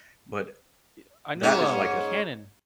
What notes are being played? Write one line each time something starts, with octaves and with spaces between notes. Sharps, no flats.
G#2 C#4